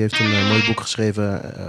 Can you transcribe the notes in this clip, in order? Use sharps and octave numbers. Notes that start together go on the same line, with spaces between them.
D#4
D4
C4
A#3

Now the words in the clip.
heeft een mooi boek geschreven,